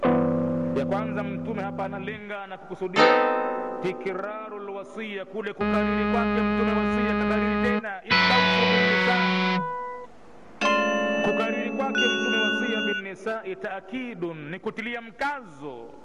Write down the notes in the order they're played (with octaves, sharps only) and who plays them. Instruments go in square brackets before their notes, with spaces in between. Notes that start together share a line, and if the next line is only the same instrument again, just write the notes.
[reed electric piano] G2 E3 B3 C5 D5
[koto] B3 C4 D#4 A4
[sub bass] C2 [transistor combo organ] G#3
[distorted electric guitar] F#3 E5 [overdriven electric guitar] B4
[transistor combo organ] G#3 A3 C#4 [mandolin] F4 C6 [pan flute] D5 [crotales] E7
[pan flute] F#4 [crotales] F#6 F7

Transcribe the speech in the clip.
ya kwanza mtume hapa analenga na kukusudia tikraru lwasiya kule kukariri kwake mtume wasia kakariri tena istausu binnisa kukariri kwake mtume wasia binnisai taakidun ni kutilia mkazo